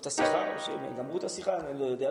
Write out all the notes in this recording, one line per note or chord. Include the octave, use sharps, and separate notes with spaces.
D#4 G4 A#4 B4 C#5 D#5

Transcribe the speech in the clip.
את השיחה או שהם גמרו את השיחה, אני לא יודע